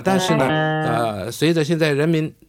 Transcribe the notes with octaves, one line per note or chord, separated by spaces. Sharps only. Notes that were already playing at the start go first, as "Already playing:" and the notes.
C3
F#3
A3
C3
D#3